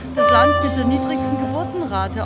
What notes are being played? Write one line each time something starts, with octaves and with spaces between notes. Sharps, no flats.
D5
C4